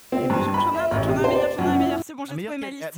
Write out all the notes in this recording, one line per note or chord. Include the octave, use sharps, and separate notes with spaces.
C4
G2
B5
E5
A1
C3
C5
D5
F#2
E4